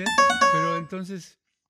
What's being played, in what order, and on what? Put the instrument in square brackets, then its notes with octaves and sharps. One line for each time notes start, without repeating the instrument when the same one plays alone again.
[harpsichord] A5
C#5
F#5
C#5